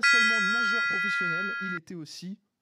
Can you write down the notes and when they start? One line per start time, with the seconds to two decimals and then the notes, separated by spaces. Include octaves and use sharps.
0.03 F6 G#6 B6 D#7